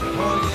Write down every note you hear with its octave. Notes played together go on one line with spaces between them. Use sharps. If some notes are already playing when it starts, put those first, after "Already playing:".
A2 D#6
G#3 C#6
D6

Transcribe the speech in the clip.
hogy